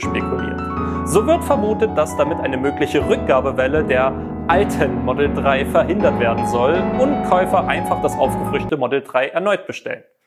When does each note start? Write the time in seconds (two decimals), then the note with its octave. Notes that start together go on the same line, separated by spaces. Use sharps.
0.02 E2 C#3 F#3 A3 C#6
0.20 E6
0.39 F#6
0.58 E6
0.70 C#6
0.77 E2 C#3 F#3 A3 D#6
0.95 C#6
1.15 D#6
1.33 B5
1.47 F#5
1.51 F#2 D#3 F#3 G#5
1.88 F#5
2.09 B5
2.17 A5
2.26 F#2 D#3 F#3 G#5
2.64 F#5
3.01 E1 D#2 D#3 G#3 B3 E5
3.75 E1 D#2 D#3 G#3 B3
4.50 E1 D#2 C#3 F#3 F#5
5.25 E1 D#2 C#3 F#3
6.00 G#1 G#2 F#3 A3 G#5
6.38 G#5
6.75 G#1 G#2 F#3 A3 E5
6.93 F#5
7.12 F#5
7.30 G#5
7.49 A1 G#2 F#3 F#5
7.77 G#5
7.86 F#5
8.12 A5
8.24 A1 G#2 F#3 G#5
8.47 D#6